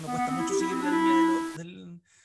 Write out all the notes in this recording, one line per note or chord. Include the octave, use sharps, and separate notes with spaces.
B3
B3
C4
E4
G4
E4
C4
D4
E4
E4